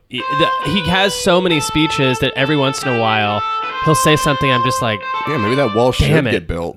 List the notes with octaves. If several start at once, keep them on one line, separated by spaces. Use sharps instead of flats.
C5
B4
A4
A4
G4
A4
B4
C5
D5
C5
C5
A4
D5
C5
D5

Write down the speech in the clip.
he, the, he has so many speeches that every once in a while he'll say something. I'm just like, yeah, maybe that wall should Damn it. get built.